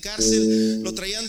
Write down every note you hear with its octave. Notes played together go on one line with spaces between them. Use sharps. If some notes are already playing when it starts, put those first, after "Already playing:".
A2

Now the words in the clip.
cárcel, lo traían